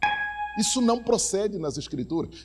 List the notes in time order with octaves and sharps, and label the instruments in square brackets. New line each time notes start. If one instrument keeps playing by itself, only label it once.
[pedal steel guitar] G#5